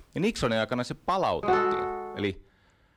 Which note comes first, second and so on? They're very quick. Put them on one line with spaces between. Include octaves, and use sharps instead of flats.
G#3 F#4 A4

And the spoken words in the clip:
ja Nixonin aikana se palautettiin. Eli